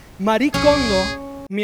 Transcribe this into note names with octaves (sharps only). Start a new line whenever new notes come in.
D1 B1 F3 C#4 G#4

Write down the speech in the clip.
Marie Kondo. Mi